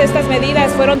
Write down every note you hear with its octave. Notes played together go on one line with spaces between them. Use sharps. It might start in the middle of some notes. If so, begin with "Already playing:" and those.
Already playing: C#2 B2 F#3 G3 A3
C#4
C#4
G2 F#3 C#4 D4 E4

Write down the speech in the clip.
estas medidas fueron